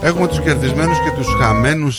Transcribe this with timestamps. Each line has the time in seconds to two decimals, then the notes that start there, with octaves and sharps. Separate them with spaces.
0.15 D#3 A#3 C#4 B4
0.32 D#2 D3
0.68 C3 G#3 A3
0.87 C4 A#4 A#5
1.27 B1 G#2 C#6
1.47 D#5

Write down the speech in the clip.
Έχουμε τους κερδισμένους και τους χαμένους